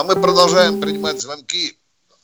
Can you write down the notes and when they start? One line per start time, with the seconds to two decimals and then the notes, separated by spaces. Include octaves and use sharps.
0.16 F3 G4
0.58 G#3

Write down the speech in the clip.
А мы продолжаем принимать звонки.